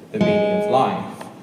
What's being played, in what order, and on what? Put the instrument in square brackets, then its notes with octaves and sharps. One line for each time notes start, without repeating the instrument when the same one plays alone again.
[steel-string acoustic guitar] G#3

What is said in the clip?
the meaning of life.